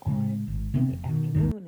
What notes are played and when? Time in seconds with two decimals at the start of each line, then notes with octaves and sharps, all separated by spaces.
0.06 A2 C#3 F#3 G#3
0.48 G#1
0.74 C3 B3 C4
0.90 F1
1.05 B2 D#3
1.35 D#1 A1 G#2 D#3